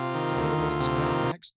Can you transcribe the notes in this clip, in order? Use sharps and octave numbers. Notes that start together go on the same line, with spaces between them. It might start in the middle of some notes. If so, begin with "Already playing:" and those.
Already playing: C3 F4
D#3
D2
D2
C3
D#3